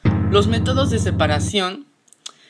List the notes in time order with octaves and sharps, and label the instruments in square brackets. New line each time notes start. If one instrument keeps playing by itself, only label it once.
[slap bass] F2 G#2 C3 D#3